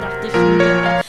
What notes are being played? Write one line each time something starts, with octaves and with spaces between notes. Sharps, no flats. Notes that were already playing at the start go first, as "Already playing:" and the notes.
Already playing: C3 F#3 A#4
A#2 F3 A#4
C#5
F5